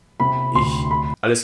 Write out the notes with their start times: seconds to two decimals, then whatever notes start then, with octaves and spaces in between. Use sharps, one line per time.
0.20 C3 B5
0.54 D2 C6
0.91 B5